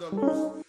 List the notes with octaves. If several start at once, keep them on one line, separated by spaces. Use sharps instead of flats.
G3
A4
C#4
D#4